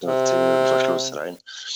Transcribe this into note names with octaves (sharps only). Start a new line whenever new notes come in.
C3